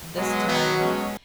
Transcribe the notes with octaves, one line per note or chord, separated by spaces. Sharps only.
B2 F#3 G#3
B3
G#3 C#4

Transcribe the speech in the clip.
This time,